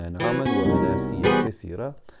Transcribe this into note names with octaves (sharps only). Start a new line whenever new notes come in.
E3 F#3
B3 C#4 F#4
C2 F2 G3 D#4 A#4
C2
E3 G3 B3 F#4 G#4 C5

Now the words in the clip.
en'amen ve enasiye kesira.